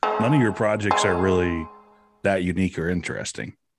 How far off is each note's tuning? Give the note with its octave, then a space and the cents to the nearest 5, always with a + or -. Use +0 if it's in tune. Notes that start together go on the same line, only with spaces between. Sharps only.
G#3 +45
G#3 +10